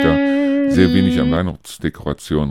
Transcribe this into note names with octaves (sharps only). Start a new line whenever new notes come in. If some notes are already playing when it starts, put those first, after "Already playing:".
Already playing: C#4
B3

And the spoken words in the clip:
da sehr wenig an Weihnachtsdekoration